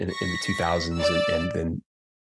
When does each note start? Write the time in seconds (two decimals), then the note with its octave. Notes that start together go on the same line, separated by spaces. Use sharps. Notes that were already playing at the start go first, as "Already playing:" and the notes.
0.10 C#6 A#6 B6
0.95 D5 E6